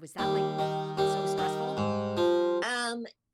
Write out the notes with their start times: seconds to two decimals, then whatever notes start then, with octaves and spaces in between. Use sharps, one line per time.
0.18 D#2 G3
0.59 D#3
0.97 D#2 G3
1.38 D#3
1.77 G#2
2.17 F3